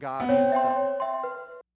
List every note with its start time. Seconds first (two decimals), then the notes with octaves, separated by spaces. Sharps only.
0.20 B3
0.29 C4 C#5
0.52 E5 G5 C6
0.76 C#5
1.00 E5 G5 C6
1.24 B4